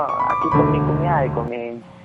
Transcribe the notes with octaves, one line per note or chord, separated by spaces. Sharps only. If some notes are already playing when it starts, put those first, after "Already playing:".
Already playing: D6
C#6
B5
D6
C#6
E1 D2 D3 B5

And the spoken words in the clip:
aquí con mi cuñada y con mi,